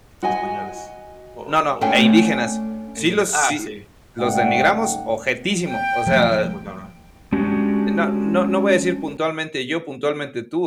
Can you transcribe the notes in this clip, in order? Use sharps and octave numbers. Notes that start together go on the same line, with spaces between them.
F#4 D#5 G#5
A3 C#4 D4 G5 G#5
C#2 G#2 A3 D5 F#5 G5
G5
F3 A3 A#3
G#3 C#4 D4 F#4 G4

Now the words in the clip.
españoles. no, no, e indígenas. Sí, los, ah, los denigramos objetísimo. O sea, no, no, no voy a decir puntualmente yo, puntualmente tú.